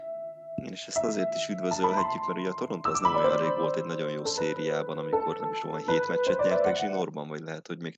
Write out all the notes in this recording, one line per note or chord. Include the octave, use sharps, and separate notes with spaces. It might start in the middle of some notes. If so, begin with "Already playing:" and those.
Already playing: E5
E5
A5
B5
C6
E6
D6
B5
D5
C5
A4
B4
A4
B4
C5
D5
E5
F#5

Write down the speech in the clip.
És ezt azért is üdvözölhetjük, mert ugye a Toronto az nem olyan rég volt egy nagyon jó szériában, amikor nem is tudom, hét meccset nyertek zsinórban, vagy lehet, hogy még